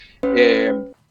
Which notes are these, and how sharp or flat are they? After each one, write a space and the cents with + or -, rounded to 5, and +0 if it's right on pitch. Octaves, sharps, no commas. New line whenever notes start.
C#4 +0 B4 +25